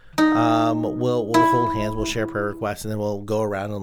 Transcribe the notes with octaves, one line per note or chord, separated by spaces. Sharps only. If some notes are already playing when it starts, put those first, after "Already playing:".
D#4
E4